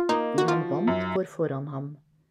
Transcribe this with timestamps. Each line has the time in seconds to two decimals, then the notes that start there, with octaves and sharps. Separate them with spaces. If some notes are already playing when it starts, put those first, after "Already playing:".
Already playing: F4
0.09 A#3 D#4
0.38 F#4
0.48 F3 F4
0.87 F#2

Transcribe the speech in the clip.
de han vant, går foran ham.